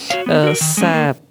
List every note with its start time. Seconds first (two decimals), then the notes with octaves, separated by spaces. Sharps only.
0.10 F#4 C#5 F5
0.26 B3
0.44 F#4 A#4
0.61 D#3
0.77 G#3 C#4
0.93 A#3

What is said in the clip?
eh, se